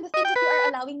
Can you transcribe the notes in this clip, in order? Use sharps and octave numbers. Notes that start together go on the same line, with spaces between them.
D#5
G5
B4